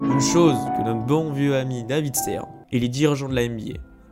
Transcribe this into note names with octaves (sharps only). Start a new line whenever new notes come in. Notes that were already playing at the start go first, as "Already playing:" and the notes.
Already playing: C#3 E3 A3 C#4 C#6
B5
A5
F#5
F#5
G5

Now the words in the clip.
Une chose que notre bon vieux ami David Stern et les dirigeants de la NBA